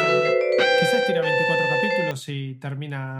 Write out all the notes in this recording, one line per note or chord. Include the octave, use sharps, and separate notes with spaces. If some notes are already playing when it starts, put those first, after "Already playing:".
Already playing: F#4 A4 E5
B4
C5
D5
B4
C5 G5
A5
C5